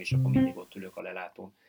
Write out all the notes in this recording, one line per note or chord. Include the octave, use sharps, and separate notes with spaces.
C3
C4